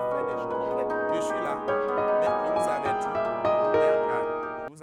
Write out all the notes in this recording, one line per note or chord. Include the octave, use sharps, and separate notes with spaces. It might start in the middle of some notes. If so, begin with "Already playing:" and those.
Already playing: B2 G3 B3 B4 D#5
C#4
A#4
A#2
G#3 B4
B3
D#4
D#4
G4
G#3
G3 C#5
B3
D#5
D#4
A#3 G#5
E4
G#5
G#4
G3 G5
A#3
E5
A#2
G#3 D#5
D#4
A#4
G#4
A#3
D#4
G4